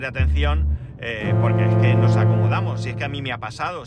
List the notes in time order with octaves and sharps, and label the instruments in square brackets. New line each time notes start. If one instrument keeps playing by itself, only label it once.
[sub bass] D2
[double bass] A2 F3